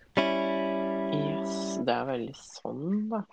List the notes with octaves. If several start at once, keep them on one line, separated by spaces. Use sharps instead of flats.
G3 C#4 E4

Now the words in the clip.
Yes, det er veldig sånn, da.